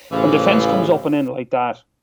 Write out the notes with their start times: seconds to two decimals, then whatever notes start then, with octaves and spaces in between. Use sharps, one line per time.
0.12 A1 C#3 E3 F3